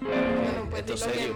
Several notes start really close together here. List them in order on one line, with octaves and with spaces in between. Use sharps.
C4 G#4 C5 D5 A#3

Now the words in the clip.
Claro, es que Bueno, pues esto es dilo bien, serio.